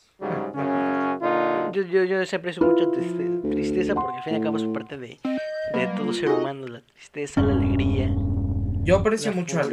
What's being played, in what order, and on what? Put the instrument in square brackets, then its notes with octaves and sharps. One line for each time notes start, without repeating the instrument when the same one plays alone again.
[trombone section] G#2 C#3 F#3 G3
F#2 C#3 C#4
A#2 D3 D#4 F4
[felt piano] E4 F4 B4
[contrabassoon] F3
D2
[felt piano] F#5 C6
[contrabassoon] A2
[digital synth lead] C4 [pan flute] D#5
[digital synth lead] G6
[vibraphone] F#3 [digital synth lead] A#3 [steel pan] B4
[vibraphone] G3
F4
[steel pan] D#4 F#4 G#4 [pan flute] A4 [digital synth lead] D#5
[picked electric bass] E1 G2 C#4